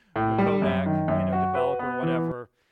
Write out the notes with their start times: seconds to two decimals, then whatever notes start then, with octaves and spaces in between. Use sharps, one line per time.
0.16 A2
0.38 G3
0.62 F#2
0.86 D#3
1.08 F#2
1.33 F#4
1.55 B4
1.79 B3
2.03 E3